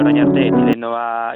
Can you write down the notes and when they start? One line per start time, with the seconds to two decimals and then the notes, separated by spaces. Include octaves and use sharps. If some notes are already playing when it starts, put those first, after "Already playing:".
Already playing: D3 D4 E4
0.13 D4
0.22 F#3 C#4
0.53 B3